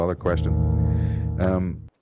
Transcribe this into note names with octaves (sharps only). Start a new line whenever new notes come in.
A1 D#2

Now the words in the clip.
other question. Um,